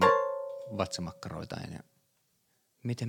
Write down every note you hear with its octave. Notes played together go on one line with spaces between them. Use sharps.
A#4 C5 C#5 A5